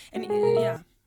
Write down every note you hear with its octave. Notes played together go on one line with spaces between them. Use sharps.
G#3 F#4
G#4
B2 A#4
E5